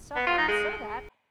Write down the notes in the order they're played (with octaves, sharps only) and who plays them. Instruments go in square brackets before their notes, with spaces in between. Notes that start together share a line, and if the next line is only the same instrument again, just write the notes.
[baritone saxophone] B3
F4
D#4
G#3